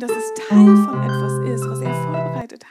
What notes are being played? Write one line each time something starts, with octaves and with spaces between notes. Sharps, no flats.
A4
G#3
G4
C3
G6
E6
E3
E5